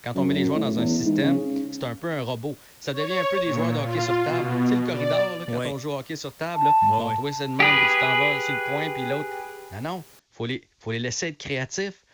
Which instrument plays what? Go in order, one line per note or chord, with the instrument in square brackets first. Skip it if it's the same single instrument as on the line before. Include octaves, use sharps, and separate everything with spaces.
[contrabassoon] F#2
F#2
A2
E2
G#2
C#3
[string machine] C#5
A#2
F4
B2
D5
[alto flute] A5
[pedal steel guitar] G4 G#4 B4